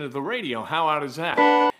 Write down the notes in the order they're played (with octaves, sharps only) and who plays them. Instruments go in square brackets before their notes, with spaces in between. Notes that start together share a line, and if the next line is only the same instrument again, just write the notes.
[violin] D4 F#5 [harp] B4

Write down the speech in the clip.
to the radio. How out is that?